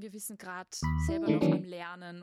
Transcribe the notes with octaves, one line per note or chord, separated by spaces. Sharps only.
D#2 B5
E4
D#3 G#3 A3 D4 E4
D#3 E3 F#3 A#3 C#4 D4